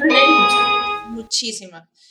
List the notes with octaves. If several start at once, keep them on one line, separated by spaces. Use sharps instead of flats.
G#4 D#6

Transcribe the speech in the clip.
realidad hay muchas. Muchísimas,